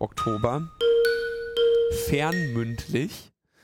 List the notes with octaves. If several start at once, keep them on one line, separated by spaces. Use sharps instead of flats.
D#6
A#4
F#6
A#4
A#6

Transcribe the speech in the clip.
Oktober fernmündlich